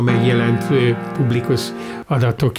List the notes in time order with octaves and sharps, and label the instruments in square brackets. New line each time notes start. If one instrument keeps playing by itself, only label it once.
[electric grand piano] A#2 F3 G3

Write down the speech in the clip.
megjelent publikus adatok